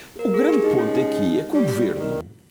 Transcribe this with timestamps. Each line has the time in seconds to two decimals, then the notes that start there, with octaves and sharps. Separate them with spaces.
0.19 A#3 A#4
0.34 G#4
0.49 G4
0.64 G#3 D#4
0.79 C#4
0.94 D#4
1.54 G3 G4
1.99 D#3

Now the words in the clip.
o grande ponto aqui é que o governo,